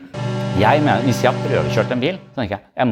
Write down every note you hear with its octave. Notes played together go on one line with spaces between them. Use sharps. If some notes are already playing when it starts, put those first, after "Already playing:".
B2 D3 G3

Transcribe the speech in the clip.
Jeg mener, Hvis jeg har prøvekjørt en bil, så tenker jeg jeg